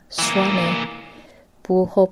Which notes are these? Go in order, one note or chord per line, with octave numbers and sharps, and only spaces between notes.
E3 A#3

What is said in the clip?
soigner pour